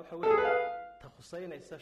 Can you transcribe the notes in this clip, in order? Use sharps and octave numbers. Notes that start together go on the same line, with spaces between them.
A4
G#4
B4
F5